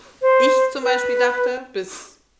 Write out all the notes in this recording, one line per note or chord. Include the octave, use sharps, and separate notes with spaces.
C5
B4